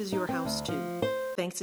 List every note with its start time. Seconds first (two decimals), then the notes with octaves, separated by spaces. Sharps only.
0.12 D#4
0.29 C4
0.45 D2
0.68 F3
1.02 C5